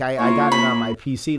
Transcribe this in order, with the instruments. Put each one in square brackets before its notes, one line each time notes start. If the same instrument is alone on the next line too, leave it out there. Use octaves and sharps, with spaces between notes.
[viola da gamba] A#3 E4 F4 [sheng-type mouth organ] C#5
[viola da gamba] A#3 [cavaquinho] B5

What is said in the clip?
I, I got it on my PC.